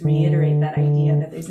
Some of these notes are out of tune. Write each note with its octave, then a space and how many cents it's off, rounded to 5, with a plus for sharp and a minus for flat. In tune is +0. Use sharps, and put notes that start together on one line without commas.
D3 +15
D3 -5